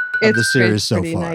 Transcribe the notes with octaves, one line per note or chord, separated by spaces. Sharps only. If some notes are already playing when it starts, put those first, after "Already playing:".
Already playing: F#6
F#6
G6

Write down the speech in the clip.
of the series pretty- so far.